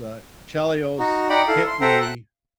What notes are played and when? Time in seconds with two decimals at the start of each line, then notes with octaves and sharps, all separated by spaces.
0.99 D#4 F#4
1.30 D#4 D5 F#5 G5 B5
1.48 E4 A4 F5
1.67 C6
1.81 A4 C5 E5 F#5 G5 A#5
2.02 F#6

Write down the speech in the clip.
Uh, Chelios hit me